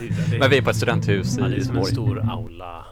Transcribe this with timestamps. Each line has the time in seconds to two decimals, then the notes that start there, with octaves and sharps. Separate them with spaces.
0.09 A2 F3
0.18 E3
0.26 A2 D#3
0.34 D3
0.42 A2
0.51 F3
0.59 A2
0.75 A2
0.91 A2 E3
1.07 A2 E3
1.17 F3
1.24 B2 F#3
1.33 B3
1.41 B2 C#4
1.49 D4
1.57 B2 C#4
1.65 C4
1.74 B2 C#4
1.82 D4
1.90 A2 C#4
2.06 A2 C4
2.23 A2 A#3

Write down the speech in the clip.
Det, men vi är på ett studenthus i ja, det är som en Göteborg. stor aula.